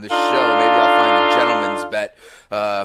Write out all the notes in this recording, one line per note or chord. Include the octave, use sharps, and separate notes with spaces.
D4 D#4 F4 A4 F5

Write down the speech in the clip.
the show. Maybe I'll find the gentleman's bet uh,